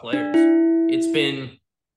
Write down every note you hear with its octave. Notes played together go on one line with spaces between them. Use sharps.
D4
E4